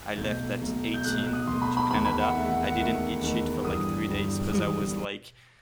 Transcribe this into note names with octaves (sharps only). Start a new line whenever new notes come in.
B1 B2 A3 G6
B1 B2 A3
G6
B1 B2 A3 F#6
F#6
D#6
B1 B2 A3 C6
B5
B5
E2 D#3 A3 B5
B5
F#5
E2 D#3 A3 E5
F#5
F#5
E2 D#3 A3 E5
E2 D#3 A3
G1 G2 E3 G3 D#6
G1 G2 E3 G3
G1 G2 E3 G3 D#6